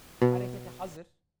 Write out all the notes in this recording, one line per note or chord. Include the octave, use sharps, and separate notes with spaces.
B2